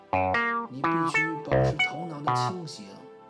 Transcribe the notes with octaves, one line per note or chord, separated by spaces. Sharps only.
F#2
A#3
E3
A4
C2
F#5
B2